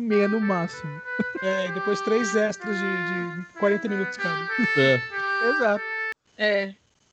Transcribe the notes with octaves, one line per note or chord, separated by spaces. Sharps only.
G4
A4
B4
B4
C5
G4
F4
E4
B3
G4
A4
G4
A4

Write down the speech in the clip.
meia no máximo. É, depois três extras de, de 40 minutos cada. É. Exato. É,